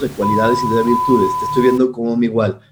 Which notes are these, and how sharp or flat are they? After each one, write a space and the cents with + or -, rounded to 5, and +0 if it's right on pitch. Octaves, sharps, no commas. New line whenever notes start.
B5 +15
B5 +25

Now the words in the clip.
de cualidades y de virtudes. Te estoy viendo como igual.